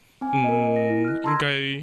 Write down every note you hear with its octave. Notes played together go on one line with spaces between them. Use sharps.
C4 G#5
A#4 D#5
A#6
E4
F6 F#6
A5 A#5 C6 E6 G#6 A#6